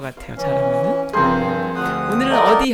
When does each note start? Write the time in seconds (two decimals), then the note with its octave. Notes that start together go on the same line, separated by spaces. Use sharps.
0.17 F5
0.37 E3 C#4
1.13 G2 F3 C4 G#4 A#4 C5
1.75 D2 F5 F#5 D#6
2.31 A3 A#4 D5 D#5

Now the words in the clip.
같아요. 잘하면은. 음. 오늘은 어디